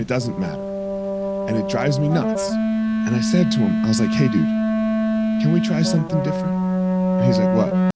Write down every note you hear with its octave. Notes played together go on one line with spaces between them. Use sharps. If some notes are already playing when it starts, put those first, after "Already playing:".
G3
B3
A3
G3
A3
F#3
E3
F#3
G3
F#3